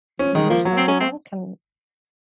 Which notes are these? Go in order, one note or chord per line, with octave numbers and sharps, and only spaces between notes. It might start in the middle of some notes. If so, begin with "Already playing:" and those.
F3 C#4
D#3 G#3
F3 A#3
F#3
C4
C#4
C4